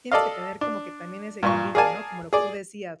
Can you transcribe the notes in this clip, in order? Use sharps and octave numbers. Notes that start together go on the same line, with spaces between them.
A4 D5 D#5 F5
D4
G2 A#2 C#6
G#4 A#4 D5 F5 G#5 A5
G#4 D5